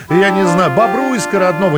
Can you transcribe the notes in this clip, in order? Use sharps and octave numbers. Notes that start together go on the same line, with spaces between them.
E4 G4
D4
F3 F4
F3
G4
D4
D4
D4
D4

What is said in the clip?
я не знаю, Бобруйска родного